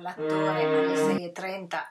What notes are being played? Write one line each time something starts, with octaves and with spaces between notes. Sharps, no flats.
D#3 A#4
C#4
G3